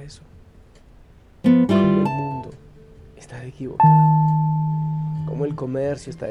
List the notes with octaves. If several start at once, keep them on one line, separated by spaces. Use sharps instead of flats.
F3 B3
G3 E4 F4 B4
A5
D#3 A5